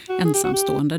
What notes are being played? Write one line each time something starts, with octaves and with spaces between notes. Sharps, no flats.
F#4
G#4
G4
F#4
G4